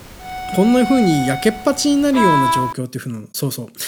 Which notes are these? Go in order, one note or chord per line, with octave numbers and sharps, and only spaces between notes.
F#5
E4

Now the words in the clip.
こんな風にやけっぱちになるような状況っていう風なそうそう。